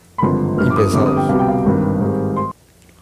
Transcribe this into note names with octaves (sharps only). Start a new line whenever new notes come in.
B5
G#1 G2 D3 F3 C6
G1 G2 F3 F6
D6
D#6
G1 F2 D3 G3 D6
D#6
G5
C2 B2 G3 F5
G5
F5
G#1 G2 D#3 G3
G#1 G#2 D#3 G3
C6